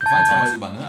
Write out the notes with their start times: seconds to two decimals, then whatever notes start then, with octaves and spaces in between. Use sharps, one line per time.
0.01 G6
0.06 A5
0.11 G#6
0.16 G6